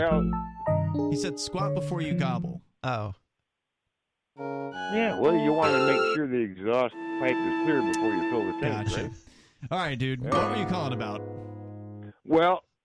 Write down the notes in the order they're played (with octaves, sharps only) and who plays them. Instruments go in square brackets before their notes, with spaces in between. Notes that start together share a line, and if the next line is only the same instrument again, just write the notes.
[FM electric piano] A1 F3 A3 E6
A5
G2 C3 D#3 D#5 A#5
D4 G#4
D3 C#5
D#3 F3
[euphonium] C#3 [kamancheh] A#4
[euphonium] F#2 [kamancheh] G#5 F#6
[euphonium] A3 [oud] E4 [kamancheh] A5
[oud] A3 C4 F4 [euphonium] G4 [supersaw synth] E6 F6
[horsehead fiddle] E4 A5
[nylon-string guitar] G#2 G#3 F4 [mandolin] B3 C#6 [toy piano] D6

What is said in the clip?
well, He said squat before you gobble. oh, yeah. Well, you want to make sure the exhaust pipe is clear before you fill the tank, Gotcha. right? All right, dude. All what right. were you calling about? Well,